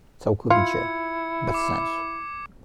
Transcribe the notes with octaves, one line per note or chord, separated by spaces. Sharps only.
E4 F4 G#6 C#7
D6